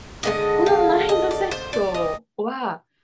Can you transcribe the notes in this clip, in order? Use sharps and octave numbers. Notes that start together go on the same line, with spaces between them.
D3 G#3 D#4 D#5
F5
D#5
D5
C5
D5
D#5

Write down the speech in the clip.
じゃあこのマインドセットは